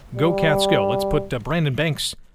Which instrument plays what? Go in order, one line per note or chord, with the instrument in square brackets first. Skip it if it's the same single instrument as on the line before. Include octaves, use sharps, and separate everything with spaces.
[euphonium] G3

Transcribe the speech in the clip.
Go, Cats, go. Let's put uh, Brandon Banks